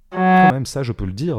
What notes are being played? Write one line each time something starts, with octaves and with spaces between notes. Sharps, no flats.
F#3